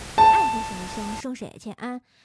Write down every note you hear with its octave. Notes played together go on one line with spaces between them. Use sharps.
A5